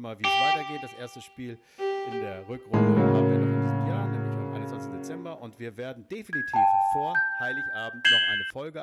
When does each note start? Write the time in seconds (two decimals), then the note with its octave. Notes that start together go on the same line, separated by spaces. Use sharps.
0.25 G4
1.79 G4
2.74 A2 D#3 G#3 A#3
2.96 C#3 F#3 A#3
6.33 G#6
6.54 G5 A5
7.15 G6
8.05 G6 G#6 C7 E7 F#7 G7